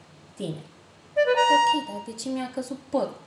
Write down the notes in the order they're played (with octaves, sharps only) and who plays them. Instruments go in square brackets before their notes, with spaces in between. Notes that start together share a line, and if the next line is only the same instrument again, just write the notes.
[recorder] D5
B4
A#5